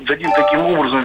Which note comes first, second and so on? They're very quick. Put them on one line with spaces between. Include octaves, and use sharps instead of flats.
A5 G5 D5 E6 D6